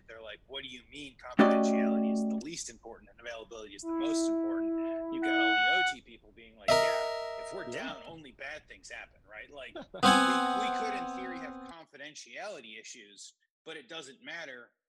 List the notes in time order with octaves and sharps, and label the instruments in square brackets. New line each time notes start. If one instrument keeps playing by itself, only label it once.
[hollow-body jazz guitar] A3 C#4 F#4 G4 D5 D#5
[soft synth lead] E4
[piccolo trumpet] F#5
[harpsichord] A#4 D#5 E5
B3 C4 F#5 G#5